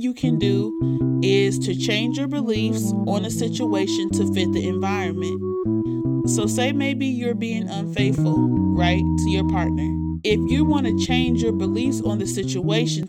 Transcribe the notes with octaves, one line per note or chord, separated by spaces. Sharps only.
D#3 E4
B2
C3
C3
E4
D#4
A3
A2 A3
G3
F#3
D#3
E3
D#4
E4
G2 E4
E4
F#4
F#4
F#4
F#4
A2 E4
B2
C3
B2
A2
G3
F#3
E3
C3 E3
D#3
D#4
B2
D#4
F#2
E2
D#4
E2 E4
E2
D#4
G2
E4
F#2
E2 E4
E2
F#2
G2
A2
A2
B2
C3
D#3 E4